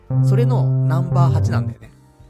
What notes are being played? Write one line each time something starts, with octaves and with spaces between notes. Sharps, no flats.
C3
C3
G2
A#2